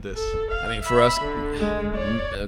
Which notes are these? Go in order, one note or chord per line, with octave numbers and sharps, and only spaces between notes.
A4
F5
E5 B5
D3
G#3
C#5 D5